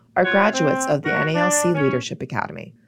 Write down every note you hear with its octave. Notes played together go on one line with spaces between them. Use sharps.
F4 F#4 C#5
C4
F#4 A#4
D4
C#4